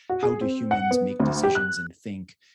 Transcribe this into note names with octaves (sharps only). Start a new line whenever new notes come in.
F#4
G#4
C4
F#5
B3
D2
G4
F#6